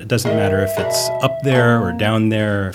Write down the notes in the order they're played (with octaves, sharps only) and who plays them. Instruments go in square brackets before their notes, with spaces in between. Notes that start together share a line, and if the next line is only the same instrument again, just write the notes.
[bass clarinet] D#3 [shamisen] G#4 A#4 D#5 [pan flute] E5
[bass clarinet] B2 [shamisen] G#3 A#4 D5
[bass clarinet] A#3 [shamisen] C#4 A4